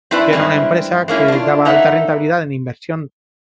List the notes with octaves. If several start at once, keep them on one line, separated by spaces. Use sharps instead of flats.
C4 D4 E4 B4 D5
G2 E3 G#3 C4 E4
G#3 A#3 C#4 E4
D4 F4
A#3 D#4 B4 E5 F#5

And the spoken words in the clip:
que era una empresa que daba alta rentabilidad en inversión